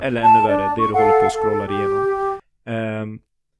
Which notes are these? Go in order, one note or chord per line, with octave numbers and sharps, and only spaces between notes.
A5
D4 D5
C#6
A4 F5 F#5
A4
G4